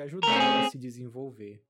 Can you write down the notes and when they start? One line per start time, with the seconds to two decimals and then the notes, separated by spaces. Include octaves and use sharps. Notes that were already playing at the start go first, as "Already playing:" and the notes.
0.23 A#4
0.27 A3
0.32 C#4
0.36 C4
0.40 G#4